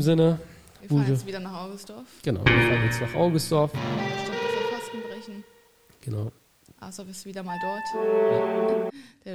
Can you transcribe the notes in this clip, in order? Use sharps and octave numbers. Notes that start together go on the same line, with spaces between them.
A#2
C#2 A#2
G4 G5
A#4 B4
A5
F#3 G#3 A3 G4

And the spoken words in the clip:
Sinne, Wir fahren Gute. jetzt wieder nach Augustdorf. genau, wir fahren jetzt nach Augustorf. Ein paar Stunden ist ja Fastenbrechen. Genau. Asaf ist wieder mal dort. Ja. Der